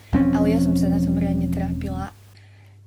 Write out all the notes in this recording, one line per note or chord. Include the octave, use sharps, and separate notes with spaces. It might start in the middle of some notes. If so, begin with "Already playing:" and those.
E1 F3 C4 C#4